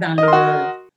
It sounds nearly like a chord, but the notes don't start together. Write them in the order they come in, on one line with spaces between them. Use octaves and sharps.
D#5 A#4 C6 F#4